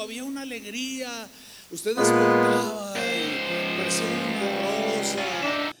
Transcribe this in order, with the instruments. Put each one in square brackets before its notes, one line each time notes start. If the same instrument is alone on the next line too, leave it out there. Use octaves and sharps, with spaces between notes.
[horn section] A#2 G#3 B3 F4 B4
[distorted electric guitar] C#2 C5 [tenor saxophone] A#3
[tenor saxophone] F3
G3
[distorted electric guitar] C#4 F4
[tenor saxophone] D4 [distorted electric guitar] D#4 E5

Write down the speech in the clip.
había una alegría, Usted despertaba y parecía una rosa